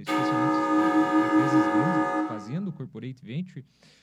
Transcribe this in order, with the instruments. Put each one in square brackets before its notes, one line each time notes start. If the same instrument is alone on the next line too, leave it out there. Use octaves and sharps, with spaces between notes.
[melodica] F#3 B3 G#4 [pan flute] D#4